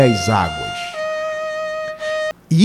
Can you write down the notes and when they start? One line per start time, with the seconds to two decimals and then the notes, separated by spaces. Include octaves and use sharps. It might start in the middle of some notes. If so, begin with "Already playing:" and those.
Already playing: F5
0.43 F5
0.96 D#5
2.00 D#5